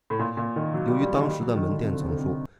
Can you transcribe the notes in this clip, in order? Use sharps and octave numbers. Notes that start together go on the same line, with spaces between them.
A2
A#2
A#2
D#3
F#3
G3
G3
D#3
G3
F#3
D#3
D3
C3
D3
C3
D3
C3